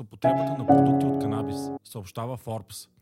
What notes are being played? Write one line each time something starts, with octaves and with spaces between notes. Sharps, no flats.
C#3 E5 G#5
C#3 D5 F#5